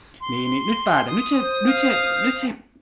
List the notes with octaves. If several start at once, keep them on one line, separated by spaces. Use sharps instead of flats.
C6
D#6
C5
F5